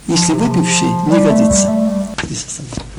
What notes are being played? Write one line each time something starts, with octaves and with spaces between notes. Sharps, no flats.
F3
C3
F3
G3
A3
G3
A3
G3